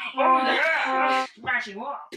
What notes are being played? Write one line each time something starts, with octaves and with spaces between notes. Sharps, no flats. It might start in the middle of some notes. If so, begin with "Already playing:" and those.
C4
C4